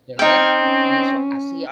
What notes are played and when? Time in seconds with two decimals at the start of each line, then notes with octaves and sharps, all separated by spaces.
0.19 C4 D#4 G5 F6 G#6
0.62 C#4